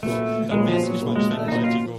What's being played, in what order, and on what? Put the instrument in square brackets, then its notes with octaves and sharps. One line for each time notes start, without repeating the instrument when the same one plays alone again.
[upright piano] A#2 F#3 B3 [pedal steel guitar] A3
[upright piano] A#2 F#3 B3 [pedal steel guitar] G#3
[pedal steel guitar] F3
F#3
[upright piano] A#2 F#3 B3
[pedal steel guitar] G#3
A3
[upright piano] A#2 F#3 B3 [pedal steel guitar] D#4
[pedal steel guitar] F4